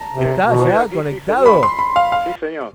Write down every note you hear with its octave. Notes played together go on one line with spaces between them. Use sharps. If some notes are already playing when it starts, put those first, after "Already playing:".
Already playing: A5 A#5
C3
B2
B5
C6
B5
F5
F5